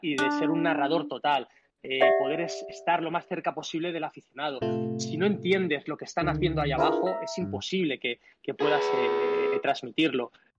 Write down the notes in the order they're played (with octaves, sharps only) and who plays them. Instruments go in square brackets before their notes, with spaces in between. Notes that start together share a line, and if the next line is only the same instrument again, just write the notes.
[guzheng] D4
[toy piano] G4 D5 E5 F#5
[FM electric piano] A2 C3 A3 F4
C#2 D3 D#3
D4 E4 F4 G#4 A#4 B4
E5 A#5
G2
[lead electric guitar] G#4 B4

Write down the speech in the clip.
y de ser un narrador total. eh, poder es- estar lo más cerca posible del aficionado. Si no entiendes lo que están haciendo ahí abajo, es imposible que, puedas eh, transmitirlo.